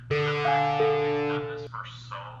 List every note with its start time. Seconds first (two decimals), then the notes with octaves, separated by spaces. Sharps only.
0.11 D3 A4
0.45 F5 G#5
0.80 A4